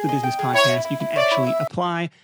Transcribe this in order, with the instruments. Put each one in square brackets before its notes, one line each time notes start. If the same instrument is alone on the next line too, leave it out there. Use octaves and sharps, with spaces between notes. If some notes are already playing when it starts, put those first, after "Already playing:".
Already playing: [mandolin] G#4
D#5
G5
G#4
[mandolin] E4 [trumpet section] C#5
[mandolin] E4
E4
E4
[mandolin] C#5 [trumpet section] D5
[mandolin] E4
E5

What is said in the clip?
the business podcast you can actually apply.